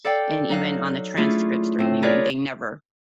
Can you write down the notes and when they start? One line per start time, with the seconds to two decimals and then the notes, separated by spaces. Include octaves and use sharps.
0.05 A4 D5 F5 G5
0.49 F#3 D#4 F5 F#6
1.17 A3 C#4 D4 E4 F4 G#4
1.79 A2 C4
2.02 F4 G#4 A#4 B4 C#5 D5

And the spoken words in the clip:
And even on the transcripts during the hearing they never